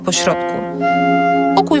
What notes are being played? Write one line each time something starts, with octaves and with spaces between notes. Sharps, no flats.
F3
F5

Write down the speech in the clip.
po środku. Pokój